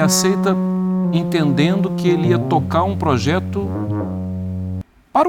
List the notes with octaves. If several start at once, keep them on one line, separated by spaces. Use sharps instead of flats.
F#3
F3
D#3
A#2
C3
F#2
F#2
G#2
G#2
F#2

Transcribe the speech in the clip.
aceita entendendo que ele ia tocar um projeto para